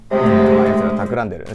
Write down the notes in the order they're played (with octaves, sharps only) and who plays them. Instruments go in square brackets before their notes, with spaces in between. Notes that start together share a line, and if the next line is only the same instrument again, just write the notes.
[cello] D2 G#3 [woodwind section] C3